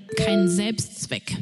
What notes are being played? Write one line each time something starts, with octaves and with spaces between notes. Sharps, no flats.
A4
E5
F4